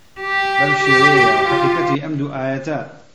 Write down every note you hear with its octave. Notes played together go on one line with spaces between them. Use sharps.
G4
G4
G4
F4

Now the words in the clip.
بمشي وحقيقتي أمد آيتان؟